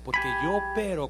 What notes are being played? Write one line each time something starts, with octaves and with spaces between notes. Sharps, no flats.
G4 G#5 B5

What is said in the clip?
porque yo opero